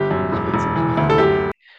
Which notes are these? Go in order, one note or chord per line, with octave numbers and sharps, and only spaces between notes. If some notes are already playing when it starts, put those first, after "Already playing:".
Already playing: G1 G4
F#2
E1
E1
E3
D2
A4
F#2 G4